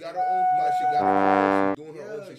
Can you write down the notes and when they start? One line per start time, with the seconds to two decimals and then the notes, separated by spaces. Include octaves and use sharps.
0.17 F#5
1.00 G2